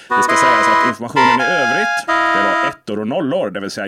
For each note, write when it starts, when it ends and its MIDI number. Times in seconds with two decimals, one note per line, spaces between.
0.10 0.26 59
0.10 0.26 66
0.28 0.89 64
0.28 0.89 71
0.28 0.89 75
0.28 0.89 84
1.16 1.35 70
1.16 1.35 81
1.16 1.35 83
1.16 1.35 84
1.39 1.99 77
1.39 1.99 80
2.08 2.68 64
2.08 2.68 75
2.08 2.68 77